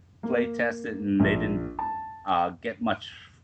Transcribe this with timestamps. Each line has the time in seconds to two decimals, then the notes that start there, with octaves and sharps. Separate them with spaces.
0.23 A#3
1.20 A#1
1.79 A5